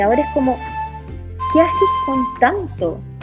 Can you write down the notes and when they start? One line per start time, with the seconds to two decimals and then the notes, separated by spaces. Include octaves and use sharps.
0.11 A5
1.40 C6